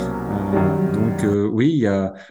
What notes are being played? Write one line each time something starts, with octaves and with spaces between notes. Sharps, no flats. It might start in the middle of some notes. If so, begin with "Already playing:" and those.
Already playing: C2 B2 F#3 A#3 C#4
F#2 D#3 G3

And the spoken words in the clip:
Euh, donc euh, oui, il y a,